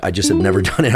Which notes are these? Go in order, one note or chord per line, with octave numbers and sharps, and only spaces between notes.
D4
E4
F#4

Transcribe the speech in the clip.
I just have never done it.